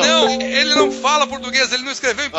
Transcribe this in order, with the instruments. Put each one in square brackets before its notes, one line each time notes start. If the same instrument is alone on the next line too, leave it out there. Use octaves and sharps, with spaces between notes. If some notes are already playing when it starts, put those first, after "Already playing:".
[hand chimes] A#3 C5
[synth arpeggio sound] A4 G5
C#4 G4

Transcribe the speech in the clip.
Não, ele não fala português, ele não escreveu em Ah.